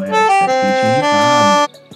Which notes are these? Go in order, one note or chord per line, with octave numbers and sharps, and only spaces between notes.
A4
G4
C4
D4